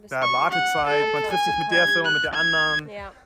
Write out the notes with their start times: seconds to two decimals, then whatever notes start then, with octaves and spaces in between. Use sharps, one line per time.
0.22 C#6
0.52 F#5
0.88 A4
1.33 G#5
1.72 G#6
2.05 F#6
2.34 G#6